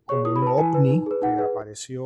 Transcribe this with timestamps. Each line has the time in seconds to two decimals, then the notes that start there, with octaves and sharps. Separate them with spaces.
0.09 G#4 C#5 C#6
0.25 E4 D#6
0.36 B5
0.42 B4 A5
0.58 E4 G#5
0.74 B4
0.90 D#4
1.06 G#4 B4
1.22 D#4 F#5
1.38 G#4 B4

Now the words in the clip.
como un ovni que apareció